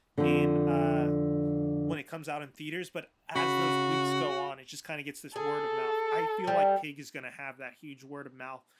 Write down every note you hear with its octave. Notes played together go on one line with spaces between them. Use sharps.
F2 D3
C#3 F#4 B5
G#4 A4
G3